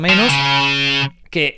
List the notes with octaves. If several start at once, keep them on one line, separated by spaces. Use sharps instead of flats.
F3
D#3
C#3